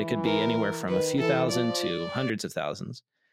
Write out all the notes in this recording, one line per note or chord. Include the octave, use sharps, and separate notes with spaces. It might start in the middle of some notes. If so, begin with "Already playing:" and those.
Already playing: E3
A#4
D#3 B4
E3 A4
F3 D5